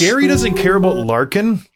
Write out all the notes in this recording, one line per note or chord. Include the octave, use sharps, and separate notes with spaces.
F#3 F#4
G4
F#3
C#5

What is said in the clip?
Gary doesn't care about Larkin.